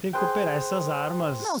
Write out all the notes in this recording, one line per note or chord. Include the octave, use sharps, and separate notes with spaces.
G#4 B4 C5 G5